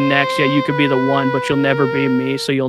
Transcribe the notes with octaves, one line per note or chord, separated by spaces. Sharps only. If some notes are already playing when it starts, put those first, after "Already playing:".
Already playing: C5
B4
A#4